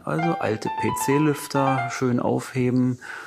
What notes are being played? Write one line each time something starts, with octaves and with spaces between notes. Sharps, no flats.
F5
G5
A5
A5
B5
A5
B5
A5
G5
F5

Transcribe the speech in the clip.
Also alte PC-Lüfter schön aufheben